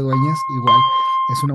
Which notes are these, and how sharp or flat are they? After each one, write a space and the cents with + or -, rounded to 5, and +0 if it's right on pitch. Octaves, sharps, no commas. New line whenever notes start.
C6 +30
C6 +15